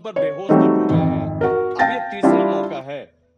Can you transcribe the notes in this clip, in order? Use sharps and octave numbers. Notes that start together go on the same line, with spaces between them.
C#5
F#3 G3 A3 C4 D#4
G#1 F2
F#4 A#4
F5 G5 A5 A6 A#6
G3 D4 E4 F4